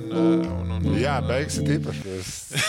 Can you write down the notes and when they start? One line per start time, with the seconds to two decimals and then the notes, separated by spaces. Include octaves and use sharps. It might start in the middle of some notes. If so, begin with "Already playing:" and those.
Already playing: C3 C4 E4 A#4
0.12 F3 C4 E4 A#4
0.47 F2
0.82 D3 A3 C4
1.18 F2
1.54 D3 A3 C4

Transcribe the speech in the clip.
Un, uh, un, un, un, Jā, beigas ir īpaši.